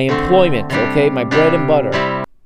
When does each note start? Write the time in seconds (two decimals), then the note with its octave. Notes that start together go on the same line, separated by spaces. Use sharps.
0.09 D3 A3 C4
0.70 C3 G3 D4 G4
1.31 C3 G3 D4 G4
1.92 C3 G3 C4 E4 G4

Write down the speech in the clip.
employment, okay? My bread and butter.